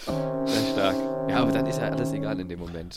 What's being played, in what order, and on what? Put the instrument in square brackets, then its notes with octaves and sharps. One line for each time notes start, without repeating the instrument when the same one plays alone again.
[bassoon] C3 [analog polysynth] D#3 C#4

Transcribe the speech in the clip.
Sehr stark. Ja, aber dann ist ja alles egal in dem Moment.